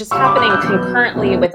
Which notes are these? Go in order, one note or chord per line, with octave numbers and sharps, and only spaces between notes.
C#3 G3 C#4 C#6 E6
B5 D6
D6 F#6
E6 G6
B2 F#3 B3
E2 B2 F#3 A3